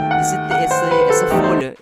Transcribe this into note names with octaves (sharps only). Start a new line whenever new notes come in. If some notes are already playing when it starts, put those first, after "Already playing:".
Already playing: D#2 D#3 A3 G5
F#5
F#5
C5
B4
A4
E2 D#3 A3 D#4 G4
C5